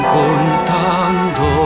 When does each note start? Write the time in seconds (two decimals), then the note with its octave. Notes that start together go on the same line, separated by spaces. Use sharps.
0.03 C3 F3 F#3 B3